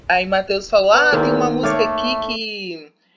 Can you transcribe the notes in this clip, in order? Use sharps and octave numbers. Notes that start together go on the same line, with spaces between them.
B3
E2 D#3 A#3 C4
A3 C#5 D5 F5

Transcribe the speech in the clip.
Aí Matheus falou: Ah, tem uma música aqui que.